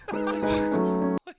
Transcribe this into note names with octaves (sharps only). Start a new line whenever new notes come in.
G#3 D#4 G#4 B4
G#3 D#4 G#4 B4
F#3 A3 C#4
C#4